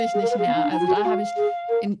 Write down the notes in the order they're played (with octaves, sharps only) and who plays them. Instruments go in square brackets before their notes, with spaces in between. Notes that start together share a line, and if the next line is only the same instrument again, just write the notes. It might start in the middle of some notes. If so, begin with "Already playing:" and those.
Already playing: [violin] F5
[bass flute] G#4
A#4
B4
[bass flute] G#4 [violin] F5
[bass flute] B3
D#4
D4
[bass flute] D#4 [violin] G#5
[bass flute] F4
F#4
G#4
[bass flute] F#4 [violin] F5
[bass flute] G#4
A#4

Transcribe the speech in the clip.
ich nicht mehr. Also da habe ich in